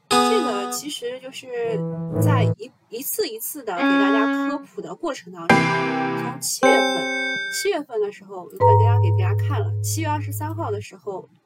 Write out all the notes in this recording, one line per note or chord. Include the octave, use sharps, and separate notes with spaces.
B3 G#4
E3
A2 D#3 E3
C#4
C3 E3 A#3 B4 G5 C7
C4 G4 C#5 G#5 G6 C#7
G#2 B4 A#5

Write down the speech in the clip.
这个其实就是在一一次一次的给大家科普的过程当中，从七月份七月份的时候，我给大家给大家看了，七月二十三号的时候。